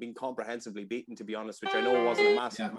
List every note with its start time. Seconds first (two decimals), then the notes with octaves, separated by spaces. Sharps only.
1.66 G4
1.94 F3
2.18 G#4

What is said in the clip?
being comprehensively beaten, to be honest, which I know wasn't a massive yeah.